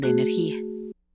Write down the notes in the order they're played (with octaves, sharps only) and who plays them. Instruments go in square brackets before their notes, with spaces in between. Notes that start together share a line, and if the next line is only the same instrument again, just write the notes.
[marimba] A3 F#4 G#4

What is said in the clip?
de energía.